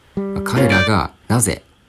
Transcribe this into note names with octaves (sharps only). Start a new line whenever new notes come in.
G3
G#2 C#3 A#3 C#4 F4
D5 G6